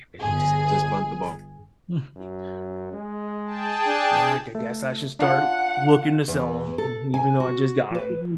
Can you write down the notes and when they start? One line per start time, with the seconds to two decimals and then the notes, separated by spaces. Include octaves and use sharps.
0.22 G1 G#4
2.16 F#2
2.93 G#3
3.46 G#4 G5 A5
3.86 D4
4.55 A3
5.19 D4 F4 F#5
6.28 E2
6.78 A4
7.14 G#5
7.40 F#4
7.95 B4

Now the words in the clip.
Just just punt the ball. I guess I should start looking to sell them, even though I just got them.